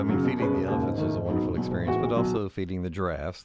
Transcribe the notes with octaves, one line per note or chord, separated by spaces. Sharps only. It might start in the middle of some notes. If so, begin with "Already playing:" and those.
Already playing: F#2
C#3 F#3
B2
G#3 C#4 G#4 B4
E1
D#2 C#3 G#3
G#2
D#3 A3
G#2
F#3 B3 D#4 G#4
E1
E2 B2 F#3
A2
E3 G#3 B3 F#4
B1
B2 F#3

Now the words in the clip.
I mean, feeding the elephants was a wonderful experience, but also feeding the giraffes.